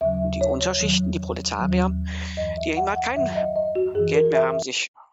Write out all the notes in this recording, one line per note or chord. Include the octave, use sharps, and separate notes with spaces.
D#2 C#3 F#3 E5
C#5
E2 D#3 F#3
D#2 D#3 F#3
F#2 E3 D#5
E5
F#5
F#5
F#2 D#3 F#3 E5
D#5
D#5
F#4
F#2 E3 G#4
A#4
E5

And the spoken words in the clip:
die Unterschichten, die Proletarier, die eben halt kein Geld mehr haben, sich